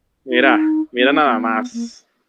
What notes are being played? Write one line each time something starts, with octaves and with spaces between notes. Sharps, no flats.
E4
D#4
C#4
B3
A#3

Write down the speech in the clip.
Mira, mira nada más.